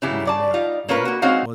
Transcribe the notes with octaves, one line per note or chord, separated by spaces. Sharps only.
C#3 E3 F#3 E4 G4
C#3 D5 A5
G3 D#4 F4
A#3 C#4 F4 A#4 B4
A#3 F#4
G#3 C4 C#4 D#4 F#4 F5